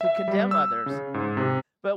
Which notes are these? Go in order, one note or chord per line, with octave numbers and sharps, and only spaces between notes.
E5
G3
E6
C#3
G#2
C3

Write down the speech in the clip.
to condemn others. But